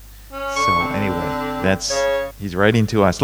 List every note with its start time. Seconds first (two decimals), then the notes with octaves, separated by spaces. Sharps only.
0.32 C#4
0.56 D3 C#6
0.79 C4
1.90 C#3 C#5